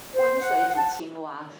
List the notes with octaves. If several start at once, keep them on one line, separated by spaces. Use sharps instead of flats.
C5
F#5
A5